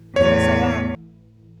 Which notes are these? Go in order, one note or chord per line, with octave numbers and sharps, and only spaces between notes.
E2 A2 C#5